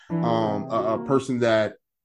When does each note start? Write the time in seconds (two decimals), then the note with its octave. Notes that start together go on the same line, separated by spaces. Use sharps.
0.10 E3 D4
0.27 G#4
0.44 C3
0.61 C3
0.78 F#4
0.95 A#3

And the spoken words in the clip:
um, a, a person that,